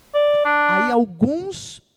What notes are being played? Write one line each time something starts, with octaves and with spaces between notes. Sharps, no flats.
D5
D4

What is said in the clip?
Aí alguns